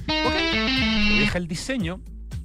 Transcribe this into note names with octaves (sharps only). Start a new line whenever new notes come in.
D#4
E4
A3
C4
A3
G#3